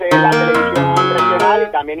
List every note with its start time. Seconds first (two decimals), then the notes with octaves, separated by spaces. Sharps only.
0.11 D#3
0.32 A#3
0.54 F2
0.75 C#3
0.96 F#3
1.18 A#2
1.40 G#3